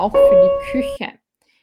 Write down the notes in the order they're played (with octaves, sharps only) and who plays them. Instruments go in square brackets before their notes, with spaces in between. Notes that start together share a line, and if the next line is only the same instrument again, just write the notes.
[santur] C#5